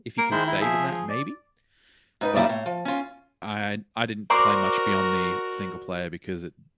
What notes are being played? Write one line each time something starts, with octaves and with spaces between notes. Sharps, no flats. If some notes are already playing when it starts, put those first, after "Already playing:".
A#3 A#4
D#3 G#3 E4 C5
E4
F3 G#4 E5
G#4
D5
G#2 D#4 B4
G3 A#3 E4 F4 D5 E5
A2
F3
C#4 F4
F#4 A#4 C5 D5 A#5 C6 D6